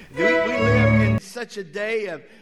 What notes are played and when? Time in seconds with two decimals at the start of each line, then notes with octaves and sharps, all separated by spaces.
0.15 E4 B4
0.53 D2 A2 C#5